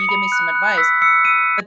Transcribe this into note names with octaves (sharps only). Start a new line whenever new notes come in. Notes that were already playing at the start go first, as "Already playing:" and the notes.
Already playing: D#6 C#7
B5
F#6
F#6
E6 B6
E6 C#7
E6 D#7